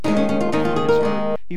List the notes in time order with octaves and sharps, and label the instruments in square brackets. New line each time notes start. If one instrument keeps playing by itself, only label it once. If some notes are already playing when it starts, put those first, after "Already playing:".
[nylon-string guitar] D#2 D#3 G#3 D#4
C#4
C#4
F4
D#2 D#3 G#3 D#4
F4
G#4
A#4
D#2 D#3 G#3